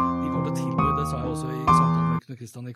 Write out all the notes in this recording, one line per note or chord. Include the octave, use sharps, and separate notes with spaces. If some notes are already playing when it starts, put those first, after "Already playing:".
Already playing: F2 C6 D6
C3 E3
D#2 C#6 D#6
D#3
E2 C6 D6